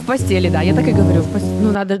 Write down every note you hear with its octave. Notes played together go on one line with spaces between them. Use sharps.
F#2
F#3
D#3
F#2
F#2
F#3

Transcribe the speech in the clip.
В постели, да. Я так и говорю. В пос- Ну, надо...